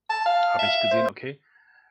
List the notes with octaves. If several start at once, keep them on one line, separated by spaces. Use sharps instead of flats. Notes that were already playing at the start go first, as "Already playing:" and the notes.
A5
F5
E5
C5